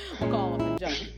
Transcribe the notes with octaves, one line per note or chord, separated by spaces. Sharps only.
A#2 G#3 C#4
E4